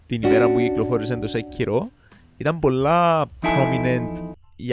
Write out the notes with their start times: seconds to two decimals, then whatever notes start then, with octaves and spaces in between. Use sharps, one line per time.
0.23 C#4 D4 F#4
3.42 E2 F3 D#4 E4 A4 G#5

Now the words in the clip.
την ημέρα που κυκλοφόρησε το Sekiro, ήταν πολλά prominent η